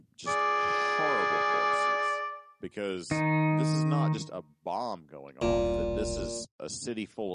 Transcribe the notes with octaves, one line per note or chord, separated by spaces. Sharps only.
G#4 D5
D#3 D#4
E1 C2 A#2